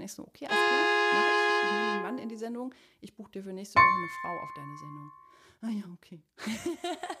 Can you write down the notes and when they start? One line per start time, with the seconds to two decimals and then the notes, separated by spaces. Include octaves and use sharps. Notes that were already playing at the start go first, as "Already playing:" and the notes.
0.49 F4 G#4
3.76 C6 C#6 A6 C#7